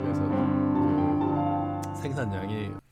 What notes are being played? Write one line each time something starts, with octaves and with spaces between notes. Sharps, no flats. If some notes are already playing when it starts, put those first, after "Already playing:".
Already playing: G2 D3 G3 C4 A5
G2 D3 G3 C4
G2 D3 F3 A5
G5
G2 D3 F3 A5
F5
G5